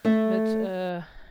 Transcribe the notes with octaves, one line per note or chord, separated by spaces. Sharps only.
A3 A4 E5